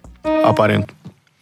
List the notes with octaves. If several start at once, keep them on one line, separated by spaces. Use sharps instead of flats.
D#4